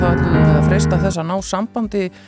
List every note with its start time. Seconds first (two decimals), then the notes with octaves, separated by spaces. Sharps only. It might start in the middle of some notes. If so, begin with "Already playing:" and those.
Already playing: F1 D#2 C#3 F#3 F#6
0.32 D#2 D#3 G#3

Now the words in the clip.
þá ætlum við að freysta þess að ná sambandi